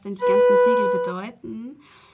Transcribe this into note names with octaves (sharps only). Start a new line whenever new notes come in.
B4